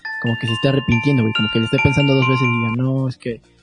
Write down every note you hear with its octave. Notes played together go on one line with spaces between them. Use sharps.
A5 A6
F7
C6 F7
F7
A5 D7
F6 F7
A5 D7
F7
C6 D7
D7